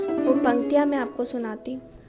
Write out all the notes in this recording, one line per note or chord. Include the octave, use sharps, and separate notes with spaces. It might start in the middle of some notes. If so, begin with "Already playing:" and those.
Already playing: G4
E4
D4
C#4
D4
C#4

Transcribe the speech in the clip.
वो पंक्तियाँ मैं आपको सुनाती हूँ।